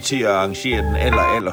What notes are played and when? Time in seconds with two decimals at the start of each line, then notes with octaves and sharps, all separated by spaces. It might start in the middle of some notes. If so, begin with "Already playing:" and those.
0.10 G4
0.72 D2 A4 G#5
1.13 F4